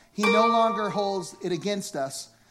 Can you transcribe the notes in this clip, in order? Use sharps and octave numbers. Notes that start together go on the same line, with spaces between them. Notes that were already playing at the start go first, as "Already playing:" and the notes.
A#4 D6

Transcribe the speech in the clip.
He no longer holds it against us,